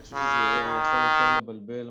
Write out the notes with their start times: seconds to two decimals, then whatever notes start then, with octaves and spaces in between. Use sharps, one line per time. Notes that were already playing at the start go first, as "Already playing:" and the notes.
0.14 C#3
0.67 D#3